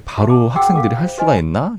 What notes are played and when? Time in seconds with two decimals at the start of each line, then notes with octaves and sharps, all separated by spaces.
0.18 F#4 E5 A5
0.30 D6
0.56 F#4 G#4 F#5 G5 D6 E6
0.75 F5 D6
0.98 F4 C5
1.18 F#4 B4 D#5 G#5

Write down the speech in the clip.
바로 학생들이 할 수가 있나?